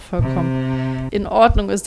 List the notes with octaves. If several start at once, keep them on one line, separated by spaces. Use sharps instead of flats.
C3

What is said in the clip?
vollkommen in Ordnung ist.